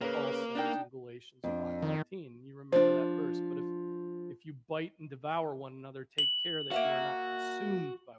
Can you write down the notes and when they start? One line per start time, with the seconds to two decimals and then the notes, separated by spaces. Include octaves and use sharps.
0.01 C#3 A#3 B4
0.55 D4 D#4 G5
1.44 F2 D4
1.82 D#3
2.72 F3 D4 C5
6.18 F#7
6.71 A#3 F#4 E5 F5